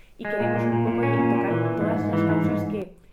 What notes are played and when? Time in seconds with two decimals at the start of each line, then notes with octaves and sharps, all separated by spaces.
0.25 G#3
0.40 A#2
0.56 A#2
0.72 A#2
0.87 A#2
1.03 C#4
1.19 A#2
1.35 A#2
1.50 E3
1.65 E3
1.81 G#2
1.96 G#2
2.13 E3
2.29 G#2
2.44 G#2